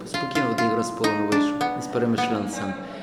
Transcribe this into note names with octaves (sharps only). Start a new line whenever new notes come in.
F4
F4
F4
D#4
D4
B3
B3